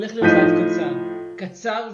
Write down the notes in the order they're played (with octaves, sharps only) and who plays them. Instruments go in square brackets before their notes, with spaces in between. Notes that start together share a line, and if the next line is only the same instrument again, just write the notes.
[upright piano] A2 F3 D#4 G6 B6 D#7